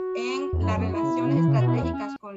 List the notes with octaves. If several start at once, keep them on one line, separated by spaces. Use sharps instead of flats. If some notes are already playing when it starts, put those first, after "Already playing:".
Already playing: F#4
E2
F#2 E4
C#4
F#2 B3
F#4
E4
C#3
B2
C#3
E3
C#3
B2 F#4
E4
C#4
E2 E4
C#4